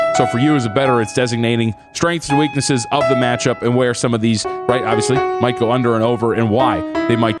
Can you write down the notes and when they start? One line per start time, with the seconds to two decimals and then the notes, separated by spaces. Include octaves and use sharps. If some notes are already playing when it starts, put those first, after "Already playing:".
Already playing: E5
0.15 F#5
0.85 G#5
2.30 G#5
3.01 E5
4.45 F#4
4.69 F#4
4.92 G#4
5.16 F#4
6.60 D#4
6.95 E4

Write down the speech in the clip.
So for you as a better, it's designating strengths and weaknesses of the matchup and where some of these, right, obviously, might go under and over and why they might